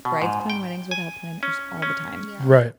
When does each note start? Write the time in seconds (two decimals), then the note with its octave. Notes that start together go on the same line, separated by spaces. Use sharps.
0.05 B2
0.22 G#2
0.50 G5
0.91 G#5
1.43 C#4
1.82 C#4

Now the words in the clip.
brides plan weddings without planners all the time. Yeah. Right.